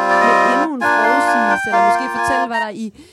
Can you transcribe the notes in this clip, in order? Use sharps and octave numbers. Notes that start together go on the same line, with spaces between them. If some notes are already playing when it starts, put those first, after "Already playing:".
Already playing: G3 C4 F4
D5
D#5
A#3 D4 F4 G#5
C6
G#5
G5
A#3 F4 F5
G5
G#5
A#5